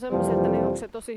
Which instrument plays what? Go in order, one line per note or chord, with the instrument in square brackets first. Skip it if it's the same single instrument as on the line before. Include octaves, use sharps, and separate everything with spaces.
[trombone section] F2 C3 E3 F3 G3 A#3